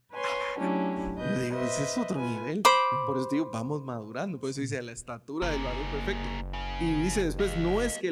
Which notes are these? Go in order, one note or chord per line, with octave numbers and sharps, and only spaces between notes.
B4 C#5 G#5 C6
F#3 A3 C#4 D4 E4 G4
B2 B4 D#5 G6
B4 C5 D#5 E5
F4 B4 G#5
C5 B5 D6
F#1 A#3 G#4
C#3
D#5 F5